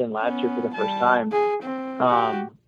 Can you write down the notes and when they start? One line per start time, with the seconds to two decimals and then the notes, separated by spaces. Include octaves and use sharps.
0.20 B3 C#4
0.74 G3 A5
1.32 G#4
1.63 C4
2.06 F#4 G4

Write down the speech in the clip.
in last year for the first time. Um,